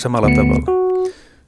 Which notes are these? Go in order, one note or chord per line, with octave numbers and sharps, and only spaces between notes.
D2 B3 C#7
F#4